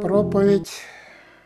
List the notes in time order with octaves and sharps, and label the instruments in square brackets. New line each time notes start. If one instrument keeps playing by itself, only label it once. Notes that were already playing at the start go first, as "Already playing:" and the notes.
Already playing: [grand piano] G#3
F2 C3 F3
E3